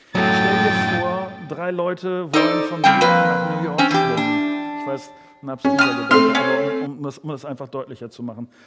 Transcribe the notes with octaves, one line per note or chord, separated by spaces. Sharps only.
F#2 A2 F#3 A3 G5 A6
D#4 A4 C5 D5
C#3 G3 C4 G5
F2 A#3 B4
C4 C#4
E2 G4
D4
C#4
D#6 F6
A3 C4 C6 F6
C#4